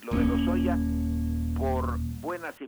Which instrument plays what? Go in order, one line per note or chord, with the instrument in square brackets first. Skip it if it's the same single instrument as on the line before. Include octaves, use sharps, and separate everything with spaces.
[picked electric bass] D#1 A#3 B3 C#4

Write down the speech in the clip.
lo de Lozoya, por buenas y